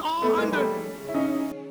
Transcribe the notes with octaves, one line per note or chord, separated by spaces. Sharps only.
A3 B3
G#3 A#3
G3 A3
E4
C#4 D#4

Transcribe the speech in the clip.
all under?